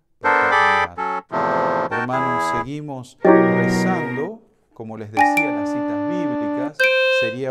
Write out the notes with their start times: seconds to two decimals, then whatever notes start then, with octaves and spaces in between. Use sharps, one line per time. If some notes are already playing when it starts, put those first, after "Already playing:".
0.24 B3 D4 A4 A#4 C5
0.51 G#4 A4 D5 G5 B5 D6
0.97 F#3 C#4 A4
1.31 E2 A2 C3 F3
1.91 D#4 F#4 A#4 G5 A5
2.12 E2 E4 G#4
3.25 B2 F#3 E4 F#4 G4 A#4 C#5 D#5
5.17 D4 G5 G#5 A#6
5.37 D7
6.80 C5 G6 D7